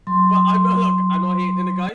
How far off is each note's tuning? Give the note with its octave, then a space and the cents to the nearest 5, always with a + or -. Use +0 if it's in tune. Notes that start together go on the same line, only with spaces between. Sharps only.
F#3 -5 C6 +0